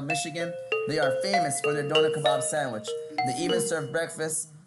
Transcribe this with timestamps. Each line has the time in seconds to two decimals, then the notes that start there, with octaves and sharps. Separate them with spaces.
0.10 F5 E7
0.40 C5
0.72 A4
1.03 C5
1.34 F5
1.64 A4
1.95 A#4 F7
2.26 D#5
2.57 D#5
2.88 A#4
3.18 F#5
3.49 A#4